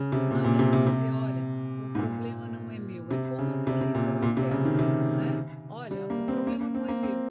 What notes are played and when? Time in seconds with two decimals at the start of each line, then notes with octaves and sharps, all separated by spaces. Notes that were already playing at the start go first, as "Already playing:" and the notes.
Already playing: C#3
0.12 C3
0.31 A#2
0.44 A#2
0.59 C3
0.73 C3
0.87 C3
1.95 G#2
1.99 A#2
3.11 C3
3.39 C#3
3.67 C3
3.81 C3
3.95 A#2
4.23 A#2
4.37 C3
4.51 C#3
4.65 D#3
4.79 C3
5.91 G3
6.10 A#3
6.28 C4
6.47 A#3
6.61 A#3
6.75 C4
6.88 A#3
7.03 C4